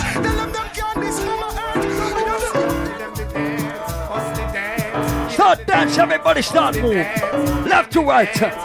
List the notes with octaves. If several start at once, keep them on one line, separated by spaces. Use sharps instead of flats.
G1 G2 E3
G1 G2 E3 B4
A4
G4
A4
G1 G2 E3 G4
A4
G1 G2 E3 C#5
E1 D2 D3 D5
E1 D2 D3 E5
E1 D2 D3
E1 D2 D3 D5
A1 G2 D3 C#5
E5
D5
A1 G2 D3 C#5